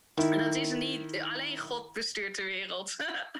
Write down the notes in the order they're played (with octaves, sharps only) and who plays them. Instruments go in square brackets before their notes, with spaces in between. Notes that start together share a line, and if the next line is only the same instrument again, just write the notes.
[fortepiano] D#3 E4